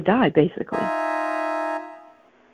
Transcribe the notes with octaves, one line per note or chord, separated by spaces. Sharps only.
D#4 F4 E5 G#5 A#5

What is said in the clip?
die basically.